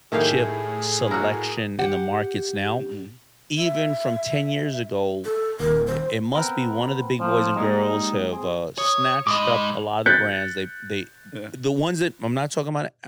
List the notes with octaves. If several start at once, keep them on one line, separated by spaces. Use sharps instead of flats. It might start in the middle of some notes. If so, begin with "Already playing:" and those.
A2 D#3 A3 A#3 E4 G4 G#4 F5
A#3 F#4 A#4 E6 F#6
G4 F#5
E5
A4
D#1 A#4
C5
B3 C4 A#4
F3 A#3 C4
G3 G#3 A#3 D#4
C4 G#4
C#5 D#6
G#2 D#5 B5 C6 D6
F#6 G6 A6 B6 C#7